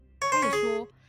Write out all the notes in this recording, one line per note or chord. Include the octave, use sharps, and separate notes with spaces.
C#5
C5
C#4
G#4